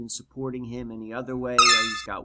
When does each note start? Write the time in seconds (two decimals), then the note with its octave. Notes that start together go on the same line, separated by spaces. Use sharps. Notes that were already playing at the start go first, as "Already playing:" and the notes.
1.58 D#6
1.62 E7
1.65 C7
1.69 A6